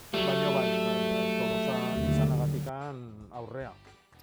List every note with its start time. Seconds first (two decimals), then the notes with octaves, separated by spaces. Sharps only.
0.14 F#3 G3 A3
1.94 D#2 D3